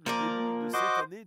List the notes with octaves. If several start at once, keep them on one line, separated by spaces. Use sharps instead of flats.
F3 A#3 A#4 D5
F#4 C5 D#5 D6